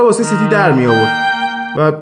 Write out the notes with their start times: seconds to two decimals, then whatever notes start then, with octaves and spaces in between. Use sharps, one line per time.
0.19 D#3
0.88 A#3 G5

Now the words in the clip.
واسه سیتی در می آورد و